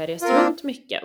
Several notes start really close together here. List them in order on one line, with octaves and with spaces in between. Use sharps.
F4 A#4 C4 A#3 D4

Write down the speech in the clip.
jag rest runt mycket.